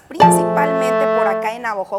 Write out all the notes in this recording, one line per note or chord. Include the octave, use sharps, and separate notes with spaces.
F3 A3 G#4 D5 A5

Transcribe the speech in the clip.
principalmente por acá en Navajo.